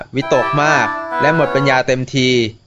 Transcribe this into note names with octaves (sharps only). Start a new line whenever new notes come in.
E4 G5
A5
G4 G5
E4
D4 D5
E4
B3 B4
B4
B3 C#4 C#5